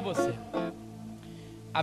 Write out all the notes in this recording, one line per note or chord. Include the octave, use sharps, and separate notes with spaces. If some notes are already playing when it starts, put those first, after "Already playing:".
Already playing: A#4
A3 C#4 F4
F3 A3 C4 E4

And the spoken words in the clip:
você, a